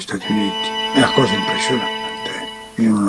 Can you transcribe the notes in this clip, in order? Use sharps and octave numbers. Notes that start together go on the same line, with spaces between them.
A3 B5